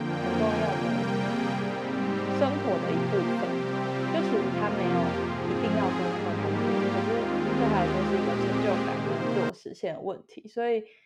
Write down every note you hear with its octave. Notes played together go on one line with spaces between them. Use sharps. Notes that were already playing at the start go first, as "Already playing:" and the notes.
Already playing: F2 D3 F3 A#3 G5
G#5
C3 G3 A#3 G5
G#4
G#2 G3 C4 G4
G4
C3 F3 A#3
C5
C3 G3 C4 G4
F4
F2 C3 F3 A#3
G4
G#2 F3 C4 G#4
G#4
G#2 G3 A#3 G4
F4
D#2 D#3 G#3 C4
G4
A#2 G#3 C4 G4
G#4
C3 D#3 A#3 C5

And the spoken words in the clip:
很重要的生活的一部分。就其实他没有一定要做那份工作，可是对他来说是一个成就感跟自我实现的问题，所以